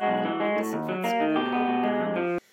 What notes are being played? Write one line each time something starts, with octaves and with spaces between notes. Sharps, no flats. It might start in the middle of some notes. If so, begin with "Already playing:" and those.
Already playing: G#3 F#4
B1
E3
G#3
A2
D#2
F#3
A#3
D#3
B2 G4
B3
B2
G#3
F2
F3